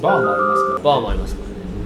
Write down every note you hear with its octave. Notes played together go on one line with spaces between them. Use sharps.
G4 C5 F6
D#6
D6
G4 C5 D#6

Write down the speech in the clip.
バーもありますから、ね、バーもありますからね。